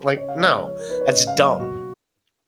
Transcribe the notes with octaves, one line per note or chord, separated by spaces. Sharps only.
C#3 C#5
F5
G#3 B3 D#5
F3 C#5
A#4
B3 D#4 B4
C#5
C#3 D#5
F5
F#3 A#3 C#4
D#5
B2 F#4